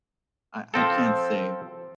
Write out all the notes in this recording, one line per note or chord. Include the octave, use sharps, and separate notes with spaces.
F3 C4 A4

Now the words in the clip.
I, I can't say